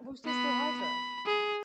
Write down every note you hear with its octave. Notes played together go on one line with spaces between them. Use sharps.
B3 B5
B5
G#4